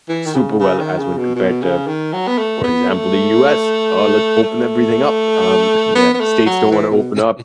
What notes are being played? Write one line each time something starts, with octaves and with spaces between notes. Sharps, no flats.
E3
D#3
C#3
C#3
D#3
C#3
B2
B2
C#3
D#3
F#3
B3
A3
B3
A3
A3
B3
B3
A3
F#3
E3
B2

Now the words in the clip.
super well as when compared to, for example, the US. Oh, let's open everything up. Um, yeah. States don't want to open up.